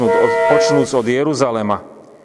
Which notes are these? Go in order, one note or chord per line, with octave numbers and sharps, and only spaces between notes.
A#4 E5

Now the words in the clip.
počnúc od Jeruzalema.